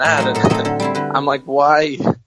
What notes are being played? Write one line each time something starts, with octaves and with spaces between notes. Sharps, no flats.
A2 A#4
F#3 A3 C4 D#4
A2 A4
D#5
F#3 A3 C4 D#4 A4
D3 A4
G3 C4 E4
D3 B4